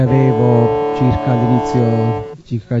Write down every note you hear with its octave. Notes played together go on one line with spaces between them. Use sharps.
A2 D3